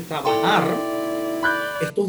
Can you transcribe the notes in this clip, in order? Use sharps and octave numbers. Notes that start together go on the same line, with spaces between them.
B2 D#4 E4 A4 D5 G5 C6
D5 B5 F#6 G6